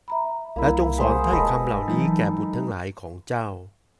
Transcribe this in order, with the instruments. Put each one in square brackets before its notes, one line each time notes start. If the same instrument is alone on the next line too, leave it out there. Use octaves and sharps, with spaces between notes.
[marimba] E5 A#5 B5
[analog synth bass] C2 [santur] A#3 E4
[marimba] G#3 [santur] G#4 C5 F#5
[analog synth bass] E1 [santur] A4 B4 D#5
[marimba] E3 F#3 G#3 [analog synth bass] D#4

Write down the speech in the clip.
และจงสอนถ้อยคำเหล่านี้แก่บุตรทั้งหลายของเจ้า